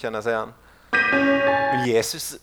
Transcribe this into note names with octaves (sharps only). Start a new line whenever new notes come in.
D6 G6 A#6 B6 D#7
C#4
G#5 A6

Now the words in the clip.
kjenner seg igjen. Men Jesus,